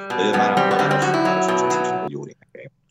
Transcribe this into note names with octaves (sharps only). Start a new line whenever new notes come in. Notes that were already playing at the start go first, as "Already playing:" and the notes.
Already playing: G3
B2
F#2 B3
G3 C4
B3
D3 C4
C4
F#2 F#4
E4
F#3
B2
F#3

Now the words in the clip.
De már, ma már arra, arra sincsen szükség, hogy jól énekelj.